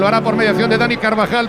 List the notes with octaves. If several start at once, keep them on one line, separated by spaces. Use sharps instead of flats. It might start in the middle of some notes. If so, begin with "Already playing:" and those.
Already playing: D3 F#3 A3